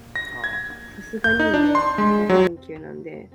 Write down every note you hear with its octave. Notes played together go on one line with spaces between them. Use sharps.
A#6
G#6
G6
D#4
D4
C6
G#3
F#3